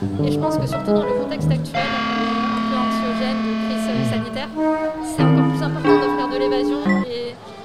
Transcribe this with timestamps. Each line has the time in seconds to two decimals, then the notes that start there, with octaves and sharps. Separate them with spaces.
0.02 G2
0.19 D3
0.43 D#4
0.58 C2
0.72 E5
0.88 G#3
1.03 B4
1.19 C#4
1.39 D#2
1.75 A3 F5
4.53 D#4
5.19 D#3 C4 E4
5.85 D4 G#4 B5
6.86 G3 B6